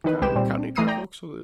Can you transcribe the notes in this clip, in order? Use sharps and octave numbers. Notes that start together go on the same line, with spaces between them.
D#3 E3 D#4 B4
C2 G#3 G4 B4 G5 E7
A#2 G3 C4
E3 A3 A#5 D#6 C7 D#7
D5 G5 A#5